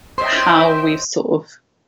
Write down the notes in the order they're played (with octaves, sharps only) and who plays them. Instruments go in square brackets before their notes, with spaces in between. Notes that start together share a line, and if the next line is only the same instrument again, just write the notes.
[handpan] C5 C#5 D#5 [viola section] E5 G5 [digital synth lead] C6